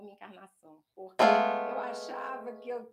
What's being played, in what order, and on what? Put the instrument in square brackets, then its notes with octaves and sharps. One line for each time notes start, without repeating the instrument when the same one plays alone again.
[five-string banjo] G#3 A3 B3 D4 F4